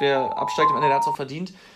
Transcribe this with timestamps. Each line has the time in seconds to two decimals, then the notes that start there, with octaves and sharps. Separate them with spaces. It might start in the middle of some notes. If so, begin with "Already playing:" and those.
Already playing: G#5
0.15 A5
0.37 B5
0.60 C6
0.82 A#5